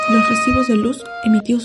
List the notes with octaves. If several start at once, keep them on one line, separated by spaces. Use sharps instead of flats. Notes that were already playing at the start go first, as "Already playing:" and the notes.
Already playing: D#5
F5